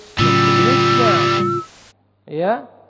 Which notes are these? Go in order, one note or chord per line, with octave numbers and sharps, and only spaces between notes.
A2 C#3 F#3 G3 B3 F4 E6